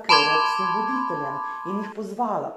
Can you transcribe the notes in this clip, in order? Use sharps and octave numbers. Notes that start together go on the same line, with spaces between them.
A5 B5 C6 D6 G#6